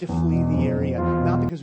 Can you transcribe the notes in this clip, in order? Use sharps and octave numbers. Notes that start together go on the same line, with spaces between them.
E2
B2
F2
F2
E2 F4
B2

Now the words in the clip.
to flee the area. Not because